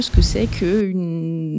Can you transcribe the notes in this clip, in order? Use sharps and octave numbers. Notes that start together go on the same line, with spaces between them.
A2 D#3